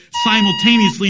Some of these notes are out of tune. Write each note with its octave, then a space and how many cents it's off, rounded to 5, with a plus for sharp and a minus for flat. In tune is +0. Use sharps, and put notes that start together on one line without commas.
A#5 +40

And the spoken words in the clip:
simultaneously.